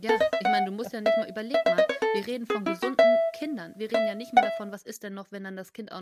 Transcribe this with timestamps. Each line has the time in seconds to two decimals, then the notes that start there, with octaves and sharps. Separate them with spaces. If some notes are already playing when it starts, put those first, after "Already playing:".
0.09 A4
0.20 D#5
0.33 E5
0.45 F#5
1.06 E5
1.54 E5
1.66 E5
1.78 D#5
1.89 C#5
2.02 A4
2.50 G#4
2.66 E4
2.82 F#4
2.99 E5
3.94 E5
4.37 F#5
4.43 E5